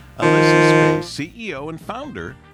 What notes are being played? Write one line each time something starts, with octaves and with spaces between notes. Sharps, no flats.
D#3 F3